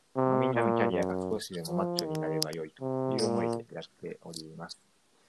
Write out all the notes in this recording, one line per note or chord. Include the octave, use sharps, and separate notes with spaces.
C3
A#2
F#2
F3
D#3
C3
A#2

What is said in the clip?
まあ、みんなのキャリアが少しでもマッチョになれば良いという思いでやっております。